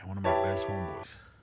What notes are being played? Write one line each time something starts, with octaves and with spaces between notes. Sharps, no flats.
E4 G4 B4 C#5 A5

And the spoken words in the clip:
One of my best homeboys.